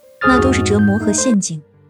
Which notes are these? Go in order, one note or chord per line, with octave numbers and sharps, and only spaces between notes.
C#2 G#4 C5 D#6 F6 A6
F2 G#2 F#4
G6
A3 D#4
C5